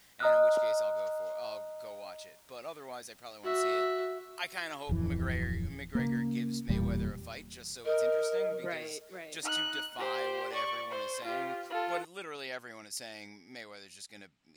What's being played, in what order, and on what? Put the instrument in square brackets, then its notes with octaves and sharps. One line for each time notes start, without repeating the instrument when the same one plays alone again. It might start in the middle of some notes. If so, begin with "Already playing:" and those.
[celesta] D#5 A#5 D#6 F6 F#6
[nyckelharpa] F#4 E5
[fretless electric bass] D1 F2 E3
C#3 A#3
E1 E2 A#2 G3
[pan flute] A#4 [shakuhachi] D#5
[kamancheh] D#4 F#6
G4 C5
D5 C#6
C5
F4 G4
F4 A4